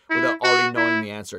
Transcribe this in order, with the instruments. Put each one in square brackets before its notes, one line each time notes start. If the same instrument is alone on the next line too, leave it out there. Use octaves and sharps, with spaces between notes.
[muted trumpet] E4
F#4
E4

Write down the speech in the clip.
without already knowing the answer.